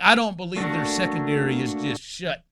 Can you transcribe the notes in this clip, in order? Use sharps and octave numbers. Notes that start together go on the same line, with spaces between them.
A3 A#3 D4 F#4